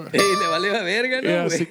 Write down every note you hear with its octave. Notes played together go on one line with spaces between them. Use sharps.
D5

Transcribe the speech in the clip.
verga. Y le vale la verga, Y ¿no, así güey?